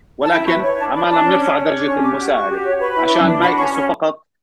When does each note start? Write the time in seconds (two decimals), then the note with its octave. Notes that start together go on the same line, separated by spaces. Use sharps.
0.23 A5
0.31 E4 G5
0.47 B4 C#6
0.62 C#5
0.77 D4 A5
0.93 D4 B5
1.09 D4 A5
1.24 C#4
1.39 C#4
1.55 C#5
1.71 D4
1.79 D6
1.87 C#4 C#6
2.02 G4 D6
2.17 F#4 D6
2.33 F#4 C#6
2.48 G4
2.64 C#5
2.79 B4 C#6
2.95 E4 B5
3.10 D4 C#6
3.25 D4
3.41 F#4 B5
3.57 C#4 C#6
3.72 C#4 C#6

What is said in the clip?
ولكن عمالنا بنرفع درجة المساءلة عشان مم. ما يحسوا فقط